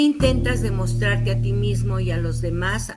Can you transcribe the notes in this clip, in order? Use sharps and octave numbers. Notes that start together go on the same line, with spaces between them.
D#1 A#2